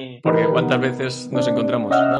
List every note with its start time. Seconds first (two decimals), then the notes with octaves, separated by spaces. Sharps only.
0.25 D#3 E3 D#4 G4 A#4 B4
0.62 B3
1.33 C3 D4
1.90 C#4 D#5 E5 F#5 E6 F6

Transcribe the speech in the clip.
Porque cuántas veces nos encontramos, ¿no?